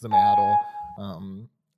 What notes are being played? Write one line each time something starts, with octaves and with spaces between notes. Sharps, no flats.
G#5